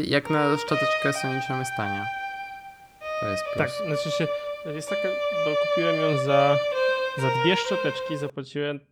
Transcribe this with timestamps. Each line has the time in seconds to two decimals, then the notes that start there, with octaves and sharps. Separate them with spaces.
0.25 A#4
0.70 D#5
1.17 G5
1.63 G5
3.03 D#5
3.49 D5
4.88 D5
5.34 D5
6.28 D5
6.74 C5
7.21 A#4
7.67 C5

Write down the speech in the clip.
jak na szczoteczkę soniczną jest tania. To jest plus. Tak, znaczy się, jest taka, bo kupiłem ją za, za dwie szczoteczki, zapłaciłem